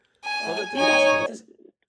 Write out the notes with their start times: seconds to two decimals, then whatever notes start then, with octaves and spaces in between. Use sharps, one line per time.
0.24 G#5
0.76 D#4 C#5 G#5